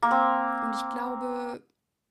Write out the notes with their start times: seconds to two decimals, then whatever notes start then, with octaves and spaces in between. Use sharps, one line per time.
0.02 A#3
0.11 C4